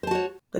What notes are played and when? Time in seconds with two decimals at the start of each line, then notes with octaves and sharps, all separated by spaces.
0.03 C5
0.07 A5
0.11 F#4
0.15 C#5